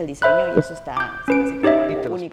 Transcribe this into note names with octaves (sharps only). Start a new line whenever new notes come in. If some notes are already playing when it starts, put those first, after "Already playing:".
C5 E5 B5 F#6
D6 G6
C#4 B4 D7
D#4 G4 C#5 D#5 E5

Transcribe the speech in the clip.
el diseño y eso está, se me hace como algo Y te los único.